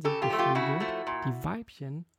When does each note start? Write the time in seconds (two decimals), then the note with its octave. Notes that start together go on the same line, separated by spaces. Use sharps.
0.05 C#3 G4 A4
0.22 F4 G4
0.30 F3 A3
0.38 F4 G4
0.55 C#3 E4 F#4
0.80 F3 A3
1.07 A#2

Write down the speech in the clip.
sind beflügelt, die Weibchen